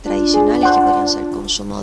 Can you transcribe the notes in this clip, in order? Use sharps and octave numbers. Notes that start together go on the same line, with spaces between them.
D4 F4
G#4
C5 F#5